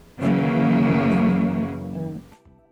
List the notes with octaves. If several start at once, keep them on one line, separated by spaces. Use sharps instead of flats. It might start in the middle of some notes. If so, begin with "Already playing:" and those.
F#2 C#3 E3 F#3 A#3